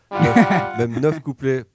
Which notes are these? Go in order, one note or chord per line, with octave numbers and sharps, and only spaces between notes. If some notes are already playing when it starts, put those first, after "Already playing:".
G3 F4 F#5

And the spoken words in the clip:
9, même 9 couplets.